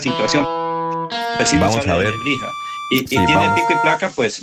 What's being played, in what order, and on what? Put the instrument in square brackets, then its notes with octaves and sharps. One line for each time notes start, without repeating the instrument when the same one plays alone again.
[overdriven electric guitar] E3
A#3
[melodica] D6
A#4 F5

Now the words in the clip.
situación. vamos a ver. y, tiene pico y placa, pues